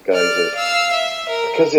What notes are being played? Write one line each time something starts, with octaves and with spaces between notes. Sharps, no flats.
D5 F6
F5 E6
E5
A#4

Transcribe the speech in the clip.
guys is because the